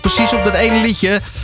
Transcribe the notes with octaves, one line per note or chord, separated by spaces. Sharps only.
D4 F#4
A#3 D4 F5
A#4 D5 F5
A#3 D4 E5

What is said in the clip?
precies op dat ene liedje